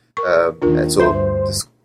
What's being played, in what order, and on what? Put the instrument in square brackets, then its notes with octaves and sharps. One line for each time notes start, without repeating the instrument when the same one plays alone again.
[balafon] A#4 C#6
[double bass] D#2 D#3 [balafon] D4 F4 A#4
[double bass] D2 G2 [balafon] B4 E5 [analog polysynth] C5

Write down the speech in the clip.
Um, and so this,